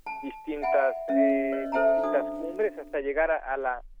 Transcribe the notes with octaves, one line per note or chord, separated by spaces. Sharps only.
A5
E5 F#5 G#5 B5
C#4 E5
B4 C#5 D#5
A4 C5 E5 G5 A5 A#5
D4 F#4 D#6